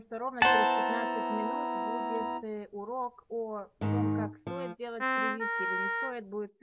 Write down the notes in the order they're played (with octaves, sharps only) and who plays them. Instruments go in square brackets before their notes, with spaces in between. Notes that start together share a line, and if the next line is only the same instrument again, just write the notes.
[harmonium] B3 E4 A#5 [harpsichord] C5 F#5 [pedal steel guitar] A5
[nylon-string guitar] G#2 D#3
F3
[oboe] C4
A#4